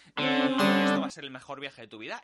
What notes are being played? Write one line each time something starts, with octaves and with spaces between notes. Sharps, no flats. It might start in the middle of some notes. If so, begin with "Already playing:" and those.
D3 C4 C#4
D3 G3 C6 D#6